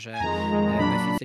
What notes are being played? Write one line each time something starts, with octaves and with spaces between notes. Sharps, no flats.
G#5
F2 D#3 G#3 A#5
F2 D#3 G#3
A#2 F#3 D4 B5